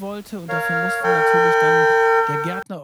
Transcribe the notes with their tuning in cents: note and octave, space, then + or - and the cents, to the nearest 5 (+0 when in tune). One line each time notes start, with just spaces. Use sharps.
A#4 -15 C#5 +0 F5 +0
A#4 -45 G5 +0 B5 +10